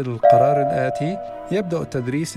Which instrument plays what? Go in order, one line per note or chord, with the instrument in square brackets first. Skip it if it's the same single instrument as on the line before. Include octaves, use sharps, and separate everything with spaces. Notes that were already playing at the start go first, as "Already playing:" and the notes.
[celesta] D5 E5 F5